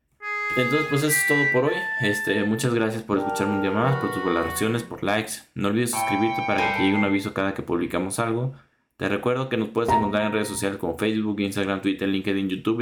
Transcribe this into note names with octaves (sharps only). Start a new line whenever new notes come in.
G#4
G4
A5
D4 G4 A#4
F3 F#4 B4
A2 G5 C#7
G2 A4 A#4 C5 G#5 C7
A#5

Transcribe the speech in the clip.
Entonces, pues eso es todo por hoy. Este, muchas gracias por escucharme un día más, por tus valoraciones, por likes. No olvides suscribirte para que te llegue un aviso cada que publicamos algo. Te recuerdo que nos puedes encontrar en redes sociales como Facebook, Instagram, Twitter, LinkedIn, YouTube